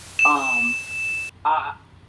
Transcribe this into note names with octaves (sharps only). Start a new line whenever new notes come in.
E7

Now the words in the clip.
Um, I